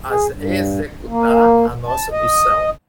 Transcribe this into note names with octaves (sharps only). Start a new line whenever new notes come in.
G#4
G2
A#3
A5
D#5